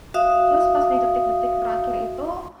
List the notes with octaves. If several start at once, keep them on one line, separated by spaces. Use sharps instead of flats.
F#4 E5 F5 D#6